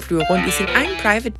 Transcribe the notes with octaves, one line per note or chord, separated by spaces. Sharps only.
F5
F2
D3
F3 B3
E4 G#5